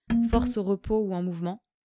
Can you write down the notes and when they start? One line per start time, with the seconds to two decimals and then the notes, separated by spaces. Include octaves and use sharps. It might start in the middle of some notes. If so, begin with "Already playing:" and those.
0.10 A#3
0.33 B3